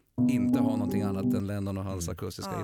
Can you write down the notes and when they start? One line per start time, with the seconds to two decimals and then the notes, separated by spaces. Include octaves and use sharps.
0.18 B2
0.53 C#4
0.88 G3
1.23 B2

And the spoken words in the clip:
inte ha någonting annat än Lennon och hans akustiska Ja.